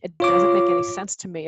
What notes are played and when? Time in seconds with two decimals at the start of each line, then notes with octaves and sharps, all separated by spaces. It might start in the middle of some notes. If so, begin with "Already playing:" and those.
0.20 F4 C#5 D6